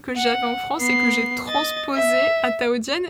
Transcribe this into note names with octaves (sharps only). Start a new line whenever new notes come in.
F#5
B3 C7
D#5 A6
E5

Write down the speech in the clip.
que j'avais en France et que j'ai transposé à Taodienne.